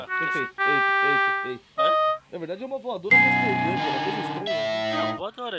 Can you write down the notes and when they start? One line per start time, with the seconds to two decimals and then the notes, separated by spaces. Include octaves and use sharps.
0.10 F#4
0.60 G4
1.78 D#5
3.11 F#2 B2 G#5 C7
3.76 D3 D#4
4.47 A2 E5
4.90 D#4